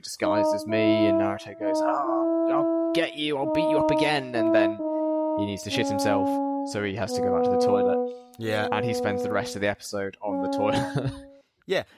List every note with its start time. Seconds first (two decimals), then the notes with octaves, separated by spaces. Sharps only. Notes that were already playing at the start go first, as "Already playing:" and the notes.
0.23 D#4
0.70 E4
1.61 D#4
2.06 E4
3.43 D#4
4.36 E4
4.80 D#4
5.71 C#4
7.09 B3
8.46 B3
10.29 C#4